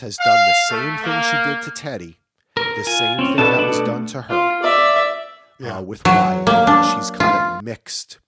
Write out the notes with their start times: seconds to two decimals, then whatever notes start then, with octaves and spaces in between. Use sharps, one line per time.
0.19 F5
0.69 A3
1.04 A#3
2.57 A#4
2.87 F4 G#5
3.19 C4 C#4
3.38 B2 B3 D4 A4 A5
3.59 A3 D4
4.29 F4
4.62 D5 E5
6.05 F#3
6.47 A#3
6.67 D4
7.20 F4